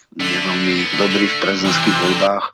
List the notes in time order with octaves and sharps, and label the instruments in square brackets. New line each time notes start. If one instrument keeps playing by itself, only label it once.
[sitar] D3 [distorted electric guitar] A3
[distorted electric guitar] D4
C4
B3
[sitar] D3 [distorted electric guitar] A3
[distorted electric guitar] A3
[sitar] C3 E3 [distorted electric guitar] C4
[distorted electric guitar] D4
[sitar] C3 E3
[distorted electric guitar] C4
[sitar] D3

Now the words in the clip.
nie veľmi dobrý v prezidentských voľbách.